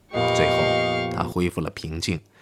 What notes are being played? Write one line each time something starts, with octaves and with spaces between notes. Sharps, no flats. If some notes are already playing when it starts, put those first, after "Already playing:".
F2 A#2 B3 G4 D#5 F5 C#6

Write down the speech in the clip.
最后，他恢复了平静，